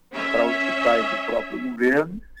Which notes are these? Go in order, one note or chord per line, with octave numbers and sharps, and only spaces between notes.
C#4 E5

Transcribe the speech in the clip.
para hospitais do próprio governo